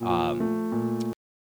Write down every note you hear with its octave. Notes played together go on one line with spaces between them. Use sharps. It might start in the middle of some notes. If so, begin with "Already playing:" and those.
Already playing: A#2
F3
A3
A#2